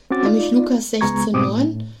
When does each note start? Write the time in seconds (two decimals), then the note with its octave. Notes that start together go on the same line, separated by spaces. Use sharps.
0.11 C4 C#4 F#4 D6 A6
0.25 D#4 F4 D5
1.01 C#2 G#3 B3 A#5 C#6 G#6
1.33 G#2 B2 C4 D6 D#6
1.48 A2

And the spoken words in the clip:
nämlich Lukas 16,9